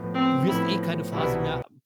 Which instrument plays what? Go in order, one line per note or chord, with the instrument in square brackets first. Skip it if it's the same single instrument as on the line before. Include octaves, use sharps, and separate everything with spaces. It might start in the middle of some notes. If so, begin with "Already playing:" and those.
Already playing: [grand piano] A2 F3 B3
[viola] C4
[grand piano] A2 F3 B3 [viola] E4
[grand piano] C2 B2 G3 B3 [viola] E4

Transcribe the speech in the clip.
du wirst eh keine Phase mehr